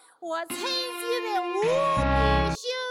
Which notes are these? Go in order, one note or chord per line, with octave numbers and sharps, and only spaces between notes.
F4
E3 D#5
C2 C#4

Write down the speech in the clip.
我沉浸在无比幸